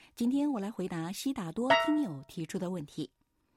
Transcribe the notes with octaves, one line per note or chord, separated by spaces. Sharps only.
E5 A#5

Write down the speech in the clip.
今天我来回答悉达多听友提出的问题。